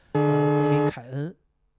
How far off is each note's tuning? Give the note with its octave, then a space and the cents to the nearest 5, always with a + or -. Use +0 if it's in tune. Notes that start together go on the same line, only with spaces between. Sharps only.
D3 +25 G#4 +40